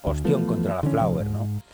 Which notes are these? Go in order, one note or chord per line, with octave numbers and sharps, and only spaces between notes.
D2
E3 F3 A3 B3
D3 E3 C#4
D2 C3 F3
G#2